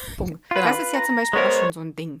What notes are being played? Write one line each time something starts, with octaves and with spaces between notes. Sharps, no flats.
F4 B4
A#5
G#3 B3 A#4 C5 C#5